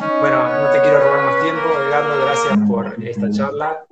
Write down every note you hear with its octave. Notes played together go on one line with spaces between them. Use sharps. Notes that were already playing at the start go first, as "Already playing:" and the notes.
Already playing: C#4 D#4
B3 C#5
C#4 B4
A#3 A#4
A#4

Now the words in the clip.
Bueno, no te quiero robar más tiempo, Edgardo, gracias por esta charla.